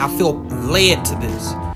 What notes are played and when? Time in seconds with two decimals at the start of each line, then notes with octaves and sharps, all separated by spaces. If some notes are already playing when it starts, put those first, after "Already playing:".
Already playing: G2 F3
0.13 D3
0.32 E1
0.51 B2
0.70 E2
0.90 F2
1.09 A3
1.28 E3
1.47 F2